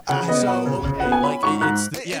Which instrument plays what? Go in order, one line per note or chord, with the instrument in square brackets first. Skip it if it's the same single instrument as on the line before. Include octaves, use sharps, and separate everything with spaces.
[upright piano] C#3 F#5
B3 D#5
B3 F#5
C#3
C#3
B3 F#5
G#5
C#4 B5
G#2 C#6
G#2 F#6